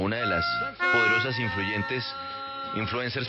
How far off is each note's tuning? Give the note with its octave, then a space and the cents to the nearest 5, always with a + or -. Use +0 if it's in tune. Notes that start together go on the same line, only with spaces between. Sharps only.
F5 -20
F#4 -45
A#5 -45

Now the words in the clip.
una de las poderosas influyentes influencers,